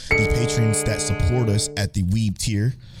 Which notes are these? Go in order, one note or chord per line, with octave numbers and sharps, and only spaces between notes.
D3 G#3 A4 C#7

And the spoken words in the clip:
the patrons that support us at the Weeb tier.